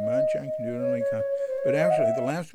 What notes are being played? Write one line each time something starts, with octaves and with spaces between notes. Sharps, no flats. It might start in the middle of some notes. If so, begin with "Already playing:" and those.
Already playing: D#5
C#5
C#5
C#5
C#5
C5
C#5
D#5
F#5
E5